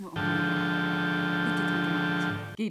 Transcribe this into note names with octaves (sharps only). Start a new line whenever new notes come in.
G#2 D3 F3 A4 G5